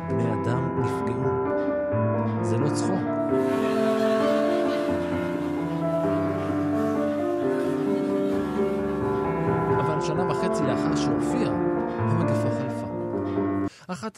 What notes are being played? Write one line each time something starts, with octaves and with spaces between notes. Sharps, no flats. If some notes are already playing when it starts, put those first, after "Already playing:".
Already playing: E3
C3
E3
F2
C2
G3
C2
D4
D4
A2
A#3
F3
D3
A#3
E4
C3
A3
A3
A3
D4
F4
D4
F2
F2
D3
E3
E4
G2
D3
D3
A3
D4
F4
C3
D3
G3
G3
D2
G3
D2
C2
E3
C2
C2
F3
C2
A3
D3
D2
A#2
F3
F3
A#3
A2
D4
A#3
A#3
F3
G2
G2